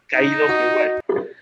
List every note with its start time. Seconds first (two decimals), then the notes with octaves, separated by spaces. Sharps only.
0.15 D#4
0.49 F#4 D#5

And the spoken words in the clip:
caído que igual.